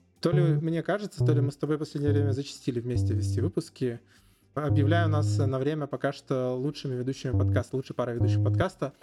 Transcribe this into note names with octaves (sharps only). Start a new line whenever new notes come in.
D3
B2
G#2
G2
G#2
G2
G#2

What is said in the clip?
То ли мне кажется, то ли мы с тобой в последнее время зачастили вместе вести выпуски. Объявляю нас на время пока что лучшими ведущими подкаста, лучшей парой ведущих подкаста.